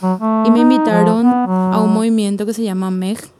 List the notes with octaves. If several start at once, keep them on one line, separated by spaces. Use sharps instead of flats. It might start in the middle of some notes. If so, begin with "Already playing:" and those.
F#3
A3
D#4
F3
B3
F#3